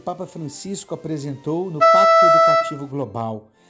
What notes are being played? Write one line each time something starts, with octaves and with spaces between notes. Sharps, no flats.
E5